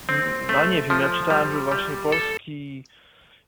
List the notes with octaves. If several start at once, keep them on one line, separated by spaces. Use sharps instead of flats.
C4
A3
F3
G3
G3
A4